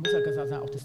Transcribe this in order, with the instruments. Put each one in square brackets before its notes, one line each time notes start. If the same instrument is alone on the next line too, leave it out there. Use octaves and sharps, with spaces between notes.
[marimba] G#4